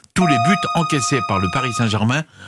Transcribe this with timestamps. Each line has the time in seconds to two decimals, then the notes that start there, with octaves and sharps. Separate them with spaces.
0.21 F5 D#6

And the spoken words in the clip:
tous les buts encaissés par le Paris Saint-Germain,